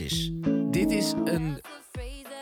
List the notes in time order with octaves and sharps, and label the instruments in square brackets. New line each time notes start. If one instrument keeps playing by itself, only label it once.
[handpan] E3
A3 C#4
A3 D#4
A3 E4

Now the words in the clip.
is. Dit is een